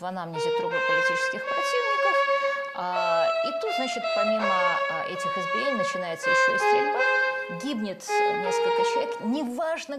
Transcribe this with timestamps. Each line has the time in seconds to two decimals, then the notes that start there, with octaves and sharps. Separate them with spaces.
0.35 A#4
0.72 C5
1.46 C#5
2.93 E5
3.67 F5
4.03 E5
4.40 C#5
5.13 C#5
6.24 C5
6.61 G#4
6.98 C5
8.09 G#4
8.45 A#4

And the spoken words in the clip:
в анамнезе трубы политических противников. А, и тут, значит, помимо а, этих избиений начинается еще и стрельба, гибнет несколько человек, неважно,